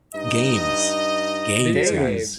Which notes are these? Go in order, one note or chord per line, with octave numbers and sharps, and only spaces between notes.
G2 D#4 D#5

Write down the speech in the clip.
Games, games, Video guys.